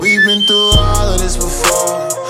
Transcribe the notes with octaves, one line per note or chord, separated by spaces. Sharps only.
C#7
A6
G7
G7